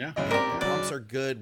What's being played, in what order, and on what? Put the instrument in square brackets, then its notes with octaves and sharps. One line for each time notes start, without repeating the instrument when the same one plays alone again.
[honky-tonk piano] F#1 B1 D#5
[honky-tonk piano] C4 D5 [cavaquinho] G4 A#4
[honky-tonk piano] F#1 F#3 [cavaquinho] D5